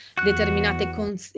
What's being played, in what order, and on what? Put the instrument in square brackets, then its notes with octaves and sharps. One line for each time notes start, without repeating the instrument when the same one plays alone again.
[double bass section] E2 [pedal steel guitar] F#4 F#6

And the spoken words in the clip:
determinate cons-